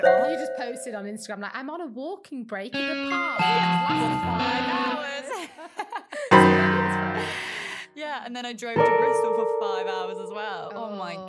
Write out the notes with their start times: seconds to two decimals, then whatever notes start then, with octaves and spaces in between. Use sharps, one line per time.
0.03 C5 C#5 E5 F#5
2.74 C#4
3.11 D#6 F6 C7
3.39 F3 F#5 A5 E7 F#7
3.89 C2 D#4
4.23 F2
4.39 B3 C4
6.31 F#2 D#3 C5 B5
8.76 A4 A#4 D5